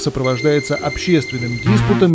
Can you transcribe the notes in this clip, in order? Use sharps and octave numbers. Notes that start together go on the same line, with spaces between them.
C7
A#2